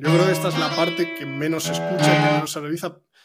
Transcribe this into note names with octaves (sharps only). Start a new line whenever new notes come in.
D#3 C#5
A#3 C4
E4
E2
D3 E3 G#3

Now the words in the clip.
Yo creo que esta es la parte que menos se escucha, que menos se realiza,